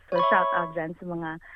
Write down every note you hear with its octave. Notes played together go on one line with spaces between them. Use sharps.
C#5 E5 B5 C#6